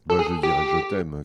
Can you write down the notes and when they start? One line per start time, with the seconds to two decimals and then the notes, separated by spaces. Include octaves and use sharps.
0.10 A4
0.19 G#4
0.43 G4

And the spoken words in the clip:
Bah, Je lui dirais je t'aime.